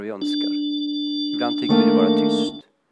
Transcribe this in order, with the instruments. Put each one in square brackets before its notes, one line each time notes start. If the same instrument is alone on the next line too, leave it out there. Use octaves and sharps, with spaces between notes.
[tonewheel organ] D4
[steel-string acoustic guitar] D#3 A3 A#3